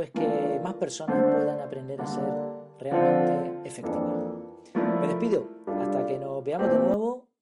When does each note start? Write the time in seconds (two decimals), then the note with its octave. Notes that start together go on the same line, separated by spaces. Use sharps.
0.14 E3 A3 D4 F4 A#4
1.08 D3 A3 D4 A4 C5
1.98 D3 G3 A#3 D4 A4
2.91 D3 F3 C4 F4 A4
3.83 F2 E3 A#3 D4 A4
4.75 F3 A3 E4 A#4 D5
5.67 G3 D4 F4 A4
6.58 A#2 A3 C4 G4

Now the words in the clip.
es que más personas puedan aprender a ser realmente efectivas. Me despido, hasta que nos veamos de nuevo